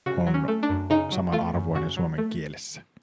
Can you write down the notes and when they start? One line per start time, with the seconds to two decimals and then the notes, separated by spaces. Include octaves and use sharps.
0.06 C#3 F#4
0.27 F#3
0.34 C#4
0.48 A3
0.63 D4
0.69 F#2
0.90 C#3 D#4
1.12 F#3
1.32 A3 F4
1.55 F#2
1.75 C#3 F#4
1.97 F#3
2.18 A3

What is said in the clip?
on samanarvoinen suomen kielessä.